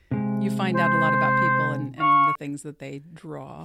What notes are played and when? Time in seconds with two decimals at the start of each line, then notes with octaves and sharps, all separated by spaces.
0.11 C3 G#3
0.74 C5
2.00 F5 C#6